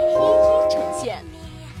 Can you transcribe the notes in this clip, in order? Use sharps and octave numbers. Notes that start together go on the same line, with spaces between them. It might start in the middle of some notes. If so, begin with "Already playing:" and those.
Already playing: F4 D#5 F5
G#3 C4 D#4 C5